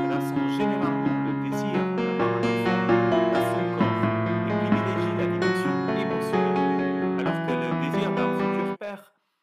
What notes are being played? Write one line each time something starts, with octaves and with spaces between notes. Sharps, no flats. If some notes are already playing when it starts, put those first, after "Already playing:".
Already playing: C#3 F4
C#3
C#3
G#3
C#3
C#3
C#3
G#3
F#3
A#3
A#2
A#3
F#3 F#4
A#2 F4
A#2 E4
A#2 F4
F3
A2
A2
F3
G#3
A2
F3
F3
F#3 F#4
C#3
A3
A3
F#3 G#4
C#4
C#4
F#3
E3
B3
E3
G3
B3
G3